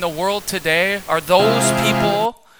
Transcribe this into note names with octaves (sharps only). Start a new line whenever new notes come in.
C3 E3 G#3 F4